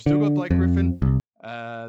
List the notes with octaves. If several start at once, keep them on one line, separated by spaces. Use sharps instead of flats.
D3
F2
C2